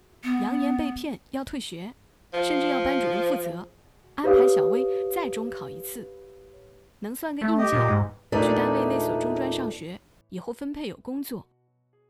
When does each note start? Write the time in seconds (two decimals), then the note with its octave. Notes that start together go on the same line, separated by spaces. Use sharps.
0.24 B3
2.34 F3
4.24 G4 B4 C#5 F5 D#6
7.41 A3
7.58 G4 D#5
7.73 A#2
7.88 G#2
8.32 E2 A#2 A3 D4 D#4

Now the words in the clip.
扬言被骗要退学，甚至要班主任负责，安排小薇再中考一次，能算个应届，去单位那所中专上学，以后分配有工作。